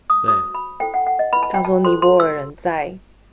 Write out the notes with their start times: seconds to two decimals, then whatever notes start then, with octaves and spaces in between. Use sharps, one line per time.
0.10 D#6
0.28 F#4 C5 D#6
0.55 B5
0.80 E4 A4 C5 G5
0.94 F#5
1.07 F#5
1.19 D#5
1.33 E4 B4 B5
1.43 A5
1.54 G5
1.65 A5
1.84 F#4 A4 C5 C6
2.02 C6
2.20 E6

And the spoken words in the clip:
对，他说尼泊尔人在